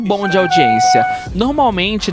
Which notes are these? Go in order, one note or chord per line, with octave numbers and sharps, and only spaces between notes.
G5
F#5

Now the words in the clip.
bom de audiência. Normalmente,